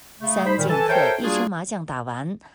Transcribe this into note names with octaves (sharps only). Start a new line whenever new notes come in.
C#3 A3
D#4 C5 B5
A#2 D#3 G3
E3 A4 G#5 A5
A4 A#4 C5 C#5 E5 G5
G3 A#3 D4 F4 F#4 G#4